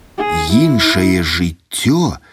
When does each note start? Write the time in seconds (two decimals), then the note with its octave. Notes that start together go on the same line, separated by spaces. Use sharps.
0.18 G#4
0.52 E4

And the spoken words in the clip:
Іншае жыццё,